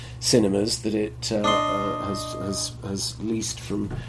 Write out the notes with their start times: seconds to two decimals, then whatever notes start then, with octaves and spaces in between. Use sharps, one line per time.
1.44 D4 D#5 C6 D#6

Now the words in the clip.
cinemas that it uh, uh, has, has has leased from